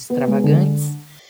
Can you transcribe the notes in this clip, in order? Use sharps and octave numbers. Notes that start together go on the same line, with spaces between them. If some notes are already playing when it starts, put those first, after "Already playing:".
B3
G#3
D3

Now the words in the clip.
extravagantes